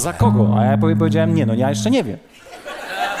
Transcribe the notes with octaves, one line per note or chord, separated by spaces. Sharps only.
A2 G#3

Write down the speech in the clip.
Za kogo? A ja powie- powiedziałem, nie, no ja jeszcze nie wiem.